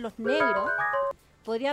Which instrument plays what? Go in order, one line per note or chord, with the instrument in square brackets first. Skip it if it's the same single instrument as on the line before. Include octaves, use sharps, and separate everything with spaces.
[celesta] G#4 B4 C5 G6
E5 B5 D#6 F6 G#6 C#7
D5 C6
F#6 G6
G#5 D6 D#6 G#6 A#6
C#5 C6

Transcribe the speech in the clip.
los negros, podría